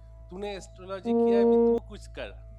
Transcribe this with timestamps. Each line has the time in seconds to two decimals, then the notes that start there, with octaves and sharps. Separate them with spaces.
1.06 A#3